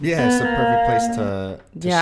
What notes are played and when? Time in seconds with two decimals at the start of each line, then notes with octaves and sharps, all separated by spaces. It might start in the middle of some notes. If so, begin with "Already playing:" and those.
0.19 B3
0.45 A#3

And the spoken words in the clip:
yeah it's the perfect place to, to Yeah.